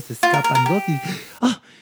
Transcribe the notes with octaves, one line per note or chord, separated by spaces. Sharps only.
F4
A#4
A#4
A#4
G4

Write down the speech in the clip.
se escapan dos y, ah,